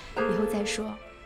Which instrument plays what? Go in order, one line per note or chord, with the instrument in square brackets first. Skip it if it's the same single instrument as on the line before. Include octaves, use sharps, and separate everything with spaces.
[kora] A#3 G#4 B4 [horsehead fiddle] A4 [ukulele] C5 A#5